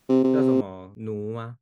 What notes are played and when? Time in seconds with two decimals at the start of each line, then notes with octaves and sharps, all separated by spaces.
0.09 C3
0.24 C3